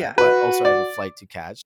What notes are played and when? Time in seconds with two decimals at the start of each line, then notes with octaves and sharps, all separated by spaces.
0.18 F#4 B4
0.65 D5